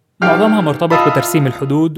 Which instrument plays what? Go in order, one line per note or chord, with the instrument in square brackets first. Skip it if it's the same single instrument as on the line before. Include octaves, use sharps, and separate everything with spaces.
[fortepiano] B1 G4 F5 G5 F6
F4 D#5 E5 A5 B5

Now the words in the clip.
معظمها مرتبط بترسيم الحدود